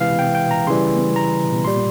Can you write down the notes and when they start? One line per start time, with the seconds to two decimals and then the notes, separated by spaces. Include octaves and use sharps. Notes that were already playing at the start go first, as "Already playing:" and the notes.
Already playing: C3 E3 G#3 F5
0.19 G5
0.35 G5
0.51 A#5
0.67 C#3 E3 G3 C6
1.16 A#5
1.65 A#2 G3 C6